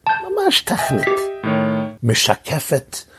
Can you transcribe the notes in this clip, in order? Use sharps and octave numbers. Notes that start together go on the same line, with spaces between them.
A5 G6
D#5 E5 G5 G#5
G4 B6
A2 D#3 C#5